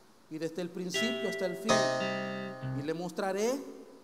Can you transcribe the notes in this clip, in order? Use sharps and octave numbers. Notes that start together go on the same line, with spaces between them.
G4 E5
C3 D#4 D#6
G3
C2